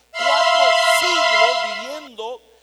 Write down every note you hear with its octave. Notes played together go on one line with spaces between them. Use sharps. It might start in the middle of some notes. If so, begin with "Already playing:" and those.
E5 F5 B5 C6